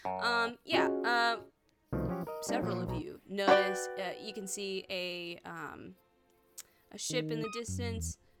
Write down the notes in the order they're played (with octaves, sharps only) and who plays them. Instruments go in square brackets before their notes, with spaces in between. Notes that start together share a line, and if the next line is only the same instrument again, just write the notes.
[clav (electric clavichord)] F#2
[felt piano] C#4 F4 F#4 G#4 C#5 D#5
[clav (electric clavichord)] C2 B2 D#3 F3 A3
F3 F#3 C#4 G4 C#5
A#4 D#5
G3 A#3 C4 D4 D#4
A#2 F3 F#3
B1 B2 A#5
[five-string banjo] F#4 B4 C5 D5 G5
[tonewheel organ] D#3
D#6
F#2
E2